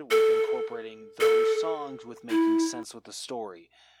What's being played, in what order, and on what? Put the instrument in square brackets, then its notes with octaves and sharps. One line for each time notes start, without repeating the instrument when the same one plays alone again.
[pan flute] A4
A4
E4